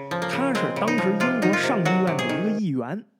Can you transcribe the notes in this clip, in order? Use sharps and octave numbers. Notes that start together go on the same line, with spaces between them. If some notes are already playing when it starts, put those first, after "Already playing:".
Already playing: C#3
F3
A#3
C#3
G#3 C4
C#3
D#4
F3
C3 F4
D#3 D#4
F4
C3
F#3 F#4
C3
G#4
D#3